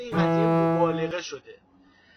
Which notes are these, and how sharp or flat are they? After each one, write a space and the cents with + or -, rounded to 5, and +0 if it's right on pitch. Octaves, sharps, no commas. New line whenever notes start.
E3 +5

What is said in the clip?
این قضیه مبالغه شده.